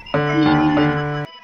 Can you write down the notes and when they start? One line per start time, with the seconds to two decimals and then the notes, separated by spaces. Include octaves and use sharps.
0.14 D3
0.46 D#2
0.77 D3